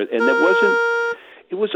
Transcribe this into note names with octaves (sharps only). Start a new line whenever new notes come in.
A#4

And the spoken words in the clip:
And it wasn't. It was.